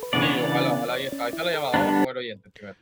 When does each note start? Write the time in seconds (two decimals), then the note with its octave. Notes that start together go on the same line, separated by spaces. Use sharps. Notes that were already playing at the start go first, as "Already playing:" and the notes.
0.13 C#3 E3 B3 D4 D5
0.22 C#5
0.30 D5
1.74 D3 G3 B3 D4